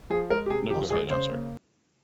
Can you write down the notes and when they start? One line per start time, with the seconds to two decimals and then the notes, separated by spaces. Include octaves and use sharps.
0.10 F3 G#4
0.30 G#3 A#4
0.46 G4
0.50 C3 G#4
0.70 F3 G4
0.90 G#3 G#4
1.10 C#3 C5
1.30 A#3